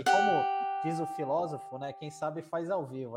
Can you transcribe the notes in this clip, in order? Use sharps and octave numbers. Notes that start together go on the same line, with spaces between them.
G4 F#5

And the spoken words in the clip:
E como diz o filósofo, né? Quem sabe faz ao vivo.